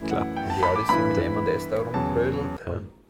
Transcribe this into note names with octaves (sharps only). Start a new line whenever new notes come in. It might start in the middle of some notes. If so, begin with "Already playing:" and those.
Already playing: F#2 E3 A3 E4
F#5
G5
A5
B5
D6
G2 E3 B3 E4 B5
E2 C#3 F#3 A5